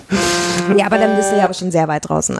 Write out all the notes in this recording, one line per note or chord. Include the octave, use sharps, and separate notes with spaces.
F3
G3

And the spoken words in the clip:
Ja, aber dann bist du ja aber schon sehr weit draußen.